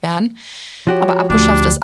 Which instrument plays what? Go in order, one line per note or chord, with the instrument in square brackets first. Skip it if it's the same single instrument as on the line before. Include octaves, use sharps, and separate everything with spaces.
[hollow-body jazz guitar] F3 F#4 G4 [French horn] C#5
[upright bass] D2 [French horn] G3 [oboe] D4